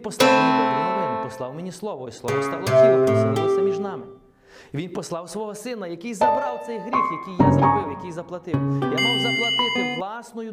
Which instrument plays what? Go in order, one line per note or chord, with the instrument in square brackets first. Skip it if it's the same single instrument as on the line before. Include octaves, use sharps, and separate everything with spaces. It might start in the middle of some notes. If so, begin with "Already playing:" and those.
[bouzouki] A3 C4 B4
[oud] C#3
C3
A2
G4
[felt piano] D5 D#5 A5
C6 C#6
F#1 G2 C#4 C#5 A#5
G#5 A#5 C#6
[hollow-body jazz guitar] C#3
C3 B3 G4
[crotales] C7 F#7
F#7
[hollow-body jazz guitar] B5
B3